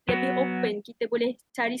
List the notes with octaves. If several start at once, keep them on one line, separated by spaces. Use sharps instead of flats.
F#3 B3 F#4